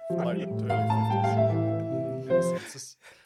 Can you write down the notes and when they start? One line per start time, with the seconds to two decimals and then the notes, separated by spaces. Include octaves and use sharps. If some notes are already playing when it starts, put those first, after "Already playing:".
Already playing: E5
0.10 F3
0.30 G3
0.50 A2
0.70 A2 F5
0.90 A2 A5
1.10 G3 G5
1.24 F5
1.30 A2
1.37 E5
1.50 E3
1.70 E3
1.90 C3
2.10 C3
2.30 F3 C5